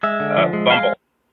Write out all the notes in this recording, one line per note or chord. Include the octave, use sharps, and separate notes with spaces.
G#3 E5
D3
F3
G#3
G#3 F5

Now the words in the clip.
uh, Bumble.